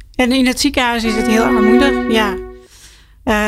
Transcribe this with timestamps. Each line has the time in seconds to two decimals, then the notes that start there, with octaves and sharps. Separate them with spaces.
1.05 B3 F#4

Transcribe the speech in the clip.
En in het ziekenhuis is het heel armoedig. Ja,